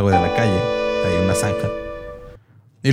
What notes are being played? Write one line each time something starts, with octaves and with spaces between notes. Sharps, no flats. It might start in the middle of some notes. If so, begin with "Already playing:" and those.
A2 C#4 B4 D5 F#5 G5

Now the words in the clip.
güey, de la calle. Ahí una zanja. Y